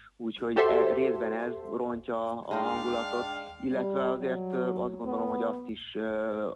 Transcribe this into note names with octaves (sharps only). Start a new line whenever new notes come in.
F#4 G4 A4 C5 E5 C6
G#3 D4 D#4 F5 G5 F6
G3
F#3
B3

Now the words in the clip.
úgyhogy e, részben ez rontja a hangulatot, illetve azért azt gondolom, hogy azt is